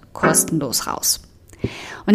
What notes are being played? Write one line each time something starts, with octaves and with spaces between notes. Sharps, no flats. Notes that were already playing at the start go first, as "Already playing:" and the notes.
F#3 G#3 C4 D4 F#4 D5